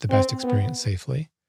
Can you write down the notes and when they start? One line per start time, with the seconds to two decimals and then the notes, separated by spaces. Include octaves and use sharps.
0.10 C4
0.44 B3